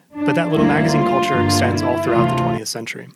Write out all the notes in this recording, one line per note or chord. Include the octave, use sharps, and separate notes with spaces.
D4
D2 D3 G3 A#3 E4
F4
G2 D3 G3 A#3
E4
D2 C3 E3 A3 F4